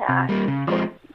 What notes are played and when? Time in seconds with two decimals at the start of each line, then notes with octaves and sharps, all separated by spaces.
0.09 C3
0.29 G3 A#3
0.48 C#3
0.67 F3 G#3 C4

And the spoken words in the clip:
알수 있을 것 같습니다.